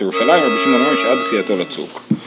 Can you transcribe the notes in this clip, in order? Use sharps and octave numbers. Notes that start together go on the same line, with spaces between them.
C#4 A#4 E5 D#6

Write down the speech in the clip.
ירושלים רבי שמעון אומר שעד דחייתו לצוק.